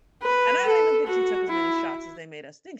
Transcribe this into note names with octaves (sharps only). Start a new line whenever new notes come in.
B4
A4
F#4
E4